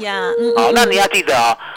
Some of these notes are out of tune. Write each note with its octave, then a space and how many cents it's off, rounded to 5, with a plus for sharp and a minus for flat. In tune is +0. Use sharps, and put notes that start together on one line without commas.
A#4 +10